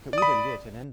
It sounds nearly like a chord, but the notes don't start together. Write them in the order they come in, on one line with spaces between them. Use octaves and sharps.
D5 D#6 B5